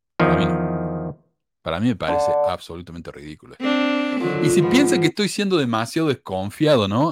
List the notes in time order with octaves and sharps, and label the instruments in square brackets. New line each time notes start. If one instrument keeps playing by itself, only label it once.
[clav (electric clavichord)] E2 D#3 F3
[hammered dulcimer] D3
[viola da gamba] C4 D4
[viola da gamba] D3 D#3 F#3 [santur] F3
[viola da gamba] G#2 F3 [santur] B3 F4